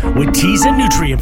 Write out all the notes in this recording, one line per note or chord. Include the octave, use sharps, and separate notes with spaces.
A#3 C#4
D4
E6 F6
A5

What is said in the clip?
with Teza nutrient